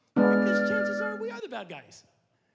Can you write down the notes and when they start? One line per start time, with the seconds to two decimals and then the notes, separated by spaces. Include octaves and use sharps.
0.16 G#3 B3 D4 D5 F6